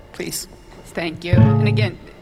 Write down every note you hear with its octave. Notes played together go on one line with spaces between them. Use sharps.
A2 C#3 A3